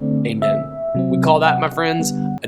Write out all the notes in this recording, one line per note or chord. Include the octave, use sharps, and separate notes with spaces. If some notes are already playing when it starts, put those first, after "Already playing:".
Already playing: D3 A3 C4 D5
E5
C3 F#3 C4
F#5
D3 G3 B3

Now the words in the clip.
Amen. We call that, my friends, a